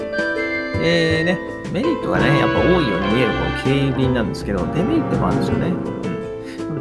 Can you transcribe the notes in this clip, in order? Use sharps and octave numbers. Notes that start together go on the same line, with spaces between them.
D5 G6
C7
A#6
C5
C2 D3 E4 A#4 B4 C#5
F3
D4 F4 C5 F5 G5
E2 A#2
A#2 C#3 E3 F#3 G3 A#3